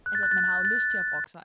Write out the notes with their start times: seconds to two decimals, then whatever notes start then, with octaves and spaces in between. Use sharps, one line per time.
0.06 F#6
0.15 A6
0.23 F#6
0.31 A6
0.40 F#6
0.65 A6